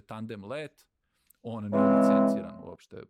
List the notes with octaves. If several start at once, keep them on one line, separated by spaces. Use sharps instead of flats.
C#3 E3 G#3 C4